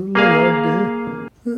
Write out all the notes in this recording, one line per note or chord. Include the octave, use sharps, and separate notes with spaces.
A#3 G#4 F5